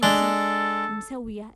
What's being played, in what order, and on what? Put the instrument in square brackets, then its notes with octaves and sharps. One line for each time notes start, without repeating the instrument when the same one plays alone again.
[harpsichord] G#3 D4 [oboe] A4